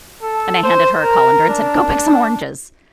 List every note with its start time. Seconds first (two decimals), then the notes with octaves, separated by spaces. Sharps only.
0.22 A4
0.64 C5
1.02 A#4
1.49 D4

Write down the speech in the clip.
And I handed her a colander and said, go pick some oranges.